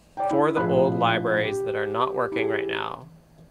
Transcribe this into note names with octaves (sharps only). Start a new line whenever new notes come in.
D5 G5
E4
A#1 A2 F3 G#4 B5 F#6
G4
E4 G4 G#4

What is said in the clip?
for the old libraries that are not working right now,